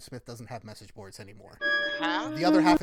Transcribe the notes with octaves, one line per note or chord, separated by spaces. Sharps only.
D5 G#6
D#4
D#4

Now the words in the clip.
Smith doesn't have message boards anymore. half. The other half